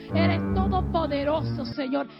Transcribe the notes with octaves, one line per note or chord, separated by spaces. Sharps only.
G2
C#2
F#2
A#2